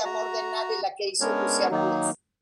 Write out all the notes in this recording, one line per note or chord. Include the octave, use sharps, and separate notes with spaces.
F#4 A#5
G#3 B3 C#4 D4 A#4 C#5
D#3 F#3 A#3 D#4